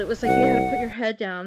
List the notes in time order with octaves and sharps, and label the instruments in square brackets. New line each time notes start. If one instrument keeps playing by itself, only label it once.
[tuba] C2 [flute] F#5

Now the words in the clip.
It was like you had to put your head down.